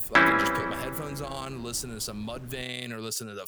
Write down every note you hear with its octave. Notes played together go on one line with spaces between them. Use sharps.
E3 G3 C4 C#4 E4